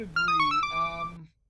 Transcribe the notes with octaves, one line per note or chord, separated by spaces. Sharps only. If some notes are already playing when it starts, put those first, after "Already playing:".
F6
D#6
C#6
E6
D6